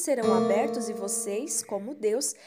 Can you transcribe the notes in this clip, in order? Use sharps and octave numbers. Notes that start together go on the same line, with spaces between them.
A3 A#3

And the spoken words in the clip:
serão abertos e vocês, como Deus,